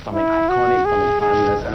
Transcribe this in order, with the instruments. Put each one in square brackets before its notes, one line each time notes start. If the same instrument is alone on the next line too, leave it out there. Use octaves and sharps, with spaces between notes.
[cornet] E4
F#4
G#4
G#4